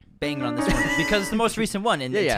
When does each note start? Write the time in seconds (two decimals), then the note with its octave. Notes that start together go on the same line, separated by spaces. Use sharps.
0.23 D4
0.40 D4
0.58 C#4 D#4
0.76 D4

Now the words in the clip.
banging on this one because it's the most recent one, and Yeah, it's yeah.